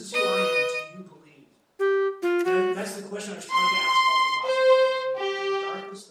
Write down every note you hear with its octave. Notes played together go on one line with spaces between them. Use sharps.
B4 D#5
G4
F4
F#4
C6
C5
G4